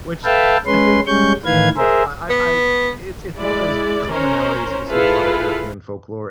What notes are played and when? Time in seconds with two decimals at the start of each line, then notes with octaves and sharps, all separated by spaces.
0.25 A4 B4 E5 F5 G5 A5
0.66 G#3 C#4 B4 C6
1.07 G3 G#3 C#4 C#6 G6
1.45 A2 D#3 E3 B4 F5 G#6
1.77 G#4 A#4 C5 E5
2.30 B3
3.37 G#3 E4 D5
4.10 C#4 A#4 C5
4.88 E4 F4 G#4 A4 B4 F5